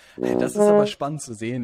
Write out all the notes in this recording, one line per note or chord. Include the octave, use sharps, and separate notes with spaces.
B1
G#3